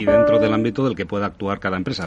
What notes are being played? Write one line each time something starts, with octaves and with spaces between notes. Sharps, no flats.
D4